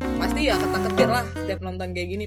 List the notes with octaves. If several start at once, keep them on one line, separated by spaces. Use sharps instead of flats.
A#3 C4 D4 F#4
C#3 F#4
G3
C3 A#3 C4 D6 F#6 C7
D#4 B4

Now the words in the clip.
Pasti ya ketar ketir lah setiap nonton kayak gini.